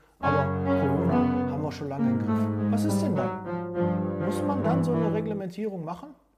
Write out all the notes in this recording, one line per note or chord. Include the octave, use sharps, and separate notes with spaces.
F#2 C#3 C#4
C#4
B3
G#2 A#3
A3
G#3
G3
F#3
F3
G2 F3
F3
E3
E3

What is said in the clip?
aber Corona haben wir schon lange im Griff. Was ist denn dann? Muss man dann so eine Reglementierung machen?